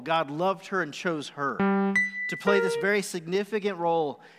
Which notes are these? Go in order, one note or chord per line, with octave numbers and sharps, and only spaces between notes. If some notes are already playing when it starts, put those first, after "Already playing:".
G3
B6
A#4